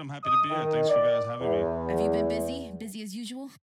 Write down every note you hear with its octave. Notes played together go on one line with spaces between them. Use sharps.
D#6
D#3
D5
E2